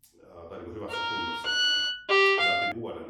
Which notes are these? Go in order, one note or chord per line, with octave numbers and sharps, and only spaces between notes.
A#4
F#6
G4
F5